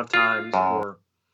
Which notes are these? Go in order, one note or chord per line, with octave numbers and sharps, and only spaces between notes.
F4
F#2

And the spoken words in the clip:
of times or